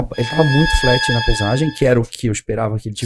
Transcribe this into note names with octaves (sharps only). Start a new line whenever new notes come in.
A5 G#6